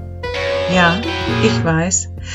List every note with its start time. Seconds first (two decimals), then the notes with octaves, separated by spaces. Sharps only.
0.23 B4
0.34 F#2 C#5
0.72 B2 G4
1.04 F#3 E4 B4 G5
1.28 A#2 G#4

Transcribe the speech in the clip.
Ja, ich weiß,